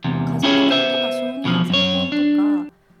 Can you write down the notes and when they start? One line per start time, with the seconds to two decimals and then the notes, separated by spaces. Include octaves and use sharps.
0.04 E2 C3
0.43 C#4 E4 F4 G4 G#4 C#5
0.70 B3 C5 E5
1.44 E2 B2 D3 F3
1.70 F#2 C#5
2.12 D4